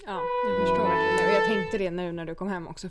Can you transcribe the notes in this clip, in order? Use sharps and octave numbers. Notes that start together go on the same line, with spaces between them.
B4
F#2 E3
A4